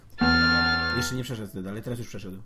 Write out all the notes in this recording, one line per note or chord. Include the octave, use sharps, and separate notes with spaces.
E2 F6 A6